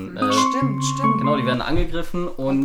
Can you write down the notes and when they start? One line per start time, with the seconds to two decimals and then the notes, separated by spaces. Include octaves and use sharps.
0.21 C4 D#6
0.30 C#6
0.38 C6
0.46 C#6
0.62 C#3
1.04 A3 C#6
1.24 C6